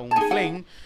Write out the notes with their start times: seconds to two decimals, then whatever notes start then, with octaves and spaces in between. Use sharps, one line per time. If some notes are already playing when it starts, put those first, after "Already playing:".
0.11 A5
0.16 D#4 G#4 G#5
0.31 F#5